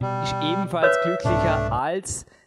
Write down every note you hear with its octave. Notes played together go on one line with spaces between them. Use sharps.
B2 G3
B4 C#5 E5
C2 G#2 B2 A3 D4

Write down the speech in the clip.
ist ebenfalls glücklicher als